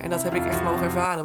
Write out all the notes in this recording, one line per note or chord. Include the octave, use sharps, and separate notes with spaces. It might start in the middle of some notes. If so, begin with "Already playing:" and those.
Already playing: C3
C3 E4
F2 F4
F3 F#4
C3